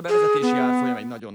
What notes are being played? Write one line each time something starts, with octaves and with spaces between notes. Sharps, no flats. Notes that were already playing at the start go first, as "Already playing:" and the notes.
G#4
B3